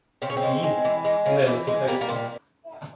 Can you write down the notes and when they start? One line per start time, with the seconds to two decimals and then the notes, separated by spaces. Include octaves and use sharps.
0.22 C#3 C4
0.30 C#4
0.37 C4
0.43 G#3
0.63 G#3
0.85 E3
1.05 G#3
1.26 C#3
1.47 E3
1.67 G#3
1.88 G3 A#3
2.01 A#3
2.09 A#2 C4